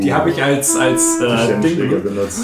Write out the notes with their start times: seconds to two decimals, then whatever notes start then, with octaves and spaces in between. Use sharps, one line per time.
0.10 C#3
0.68 E4
1.25 C3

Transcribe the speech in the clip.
die habe ich als, als äh, Ding benutzt.